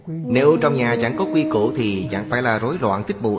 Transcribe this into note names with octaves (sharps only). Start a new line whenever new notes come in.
B3
A#3
A#3
D#4
D#4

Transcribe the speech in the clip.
Nếu trong nhà chẳng có quy củ Thì chẳng phải là rối loạn tích mù